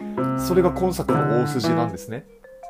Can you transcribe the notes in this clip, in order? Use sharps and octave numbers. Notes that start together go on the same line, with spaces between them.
C3
C3
D3
E3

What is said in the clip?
それが今作の大筋なんですね。